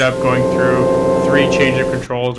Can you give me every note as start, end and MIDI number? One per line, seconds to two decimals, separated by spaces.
0.11 1.99 35
0.11 1.99 42
0.11 1.99 48
0.11 1.99 52
0.11 1.99 69
0.11 1.99 72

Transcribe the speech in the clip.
up going through three change of controls